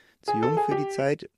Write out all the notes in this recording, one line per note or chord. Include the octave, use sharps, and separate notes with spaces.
G#4
A4
G#4
G4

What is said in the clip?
zu jung für die Zeit.